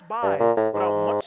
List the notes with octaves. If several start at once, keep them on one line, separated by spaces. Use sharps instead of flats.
G2
A#2
A2
G#2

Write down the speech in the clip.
by without much